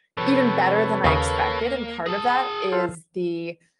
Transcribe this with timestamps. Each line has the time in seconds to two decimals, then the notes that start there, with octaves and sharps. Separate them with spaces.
0.17 F2 C3 A4 B4 C#5
1.04 D#2 C#3 A#3
2.06 G#4 A5 D#6
2.72 F4 A4 C5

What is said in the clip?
even better than I expected," and part of that is the